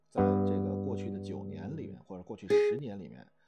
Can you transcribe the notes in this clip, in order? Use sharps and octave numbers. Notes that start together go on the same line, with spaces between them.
G2 B3
G#4